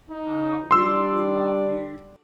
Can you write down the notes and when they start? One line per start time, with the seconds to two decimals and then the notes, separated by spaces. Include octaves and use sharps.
0.10 D#4
0.71 G3 D4 D5 C6 E6